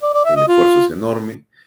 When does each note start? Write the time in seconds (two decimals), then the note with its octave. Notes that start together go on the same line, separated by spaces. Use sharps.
0.02 D5
0.14 D5
0.25 E5
0.36 D#5
0.47 F4